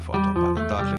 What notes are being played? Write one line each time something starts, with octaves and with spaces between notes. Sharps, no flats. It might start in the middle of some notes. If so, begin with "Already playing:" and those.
Already playing: E2
G3
E2 F3
A3
C3 G3